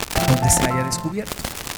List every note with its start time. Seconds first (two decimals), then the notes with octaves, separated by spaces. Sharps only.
0.15 A1 A2 F3 E5 G5
0.42 F5 A5
0.70 C6 E6